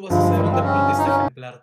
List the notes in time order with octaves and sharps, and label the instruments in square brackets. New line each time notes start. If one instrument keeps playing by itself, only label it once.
[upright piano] G1 G2 F3 [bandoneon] G#3
[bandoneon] G3
G#3
C4
C#4
D#4
C#4